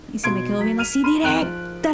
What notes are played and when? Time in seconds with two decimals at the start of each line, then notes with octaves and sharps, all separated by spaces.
0.24 B2 C6 G#6 D7
0.58 F#3 B6
0.78 F6 D#7 F7
1.04 B5 C6 F6 D#7
1.23 F2 F#6 D7
1.42 F3